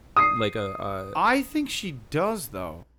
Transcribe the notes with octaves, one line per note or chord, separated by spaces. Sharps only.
D#6 C7